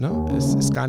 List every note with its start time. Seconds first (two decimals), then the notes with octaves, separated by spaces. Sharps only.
0.10 D#2
0.30 C#3
0.50 G#3